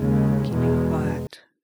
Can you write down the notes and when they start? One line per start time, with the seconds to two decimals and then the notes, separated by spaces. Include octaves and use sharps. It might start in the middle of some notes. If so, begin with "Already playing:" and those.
Already playing: D#2 C#3 G#3
0.49 E2 B2 G#3